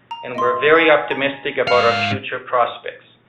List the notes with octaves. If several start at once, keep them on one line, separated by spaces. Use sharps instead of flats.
A#5
D#5 E5 C6
G#5
A#5
G#2 F5 C#7